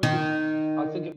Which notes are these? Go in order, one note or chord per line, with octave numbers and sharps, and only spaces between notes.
D#3